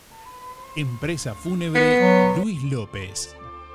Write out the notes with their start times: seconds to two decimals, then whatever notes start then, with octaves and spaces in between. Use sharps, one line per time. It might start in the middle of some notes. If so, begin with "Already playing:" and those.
1.75 B3
2.00 F#3